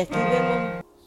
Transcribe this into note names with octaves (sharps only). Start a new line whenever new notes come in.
D#3 F3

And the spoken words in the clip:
aquí vemos